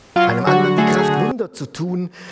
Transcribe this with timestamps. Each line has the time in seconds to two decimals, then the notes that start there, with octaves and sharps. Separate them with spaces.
0.16 F#3 F4
0.47 D3 F#4
0.78 A3 G#4
0.99 G#4
1.09 D3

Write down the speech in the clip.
einem anderen die Kraft Wunder zu tun,